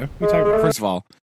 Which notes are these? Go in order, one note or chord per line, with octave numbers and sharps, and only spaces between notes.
G#3
G#3
A3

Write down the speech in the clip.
What are you talking about? First of all,